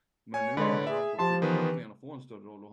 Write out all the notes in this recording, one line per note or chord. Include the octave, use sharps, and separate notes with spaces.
C#5 G#5
D3 G#3 B4 C#5 D5 B5 C6
G#4 E5
F3 G4 A5 C6
D#3 E3 B3 B4